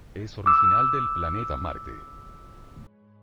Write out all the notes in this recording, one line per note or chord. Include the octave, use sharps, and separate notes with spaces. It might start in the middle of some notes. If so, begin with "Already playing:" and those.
D6 E6